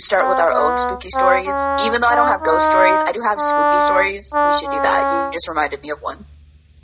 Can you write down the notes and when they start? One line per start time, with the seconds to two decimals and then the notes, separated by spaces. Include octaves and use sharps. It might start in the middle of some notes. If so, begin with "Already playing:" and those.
0.19 C4
0.51 B3
1.15 C4
1.47 C#4
2.11 D4
2.42 D#4
3.38 D4
4.34 D4
4.66 C#4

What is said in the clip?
start with our own spooky stories. Even though I don't have ghost stories, I do have spooky stories. We should do that. You just reminded me of one.